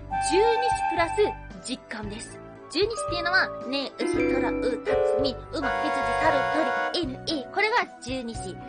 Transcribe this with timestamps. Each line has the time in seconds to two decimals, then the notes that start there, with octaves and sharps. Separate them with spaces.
0.12 G5 A5
2.93 D5 D#6
4.01 D#4 F4 F#4 C7
4.15 C#4 D#4 B4 D7
4.86 G#4 A4 C5 D5 F#5
5.62 A#4 B4 C#5 F5 F#5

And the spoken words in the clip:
十二支プラス実感です。十二支っていうのは、ね、牛、虎、う、たつみ、馬、羊、猿、鳥、犬、い。これが十二支。